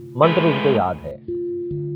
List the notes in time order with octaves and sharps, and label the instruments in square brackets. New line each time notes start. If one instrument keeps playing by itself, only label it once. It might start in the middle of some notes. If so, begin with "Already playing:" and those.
[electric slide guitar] G#3 A3 B4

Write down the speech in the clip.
मंत्र उनको याद है।